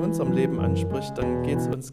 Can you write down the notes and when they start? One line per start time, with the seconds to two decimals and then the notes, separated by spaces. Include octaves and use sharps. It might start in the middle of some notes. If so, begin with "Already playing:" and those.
Already playing: E3
0.25 F#3 C#4
0.57 F#2
0.90 C#3 G#3
1.22 E2 B2
1.54 C#3 E3